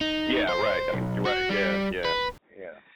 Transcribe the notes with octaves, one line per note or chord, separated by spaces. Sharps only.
D#4
C5
B1
F#4
G3
B4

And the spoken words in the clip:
Yeah, right. I think you're right. Yeah, yeah. yeah